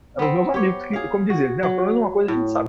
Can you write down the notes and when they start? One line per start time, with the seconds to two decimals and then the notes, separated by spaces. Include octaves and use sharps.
0.19 B3 C4
0.54 G4 C#5
0.93 G#4 F5
1.30 F#4
1.63 F#3
2.28 A2